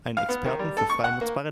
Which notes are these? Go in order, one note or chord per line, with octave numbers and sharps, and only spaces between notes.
F5
B3
D#3
G3
A4
C#6
F#5
A#3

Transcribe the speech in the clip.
einen Experten für frei nutzbare